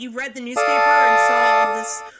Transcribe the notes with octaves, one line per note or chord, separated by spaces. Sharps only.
A4 D5 F5 A5 D#6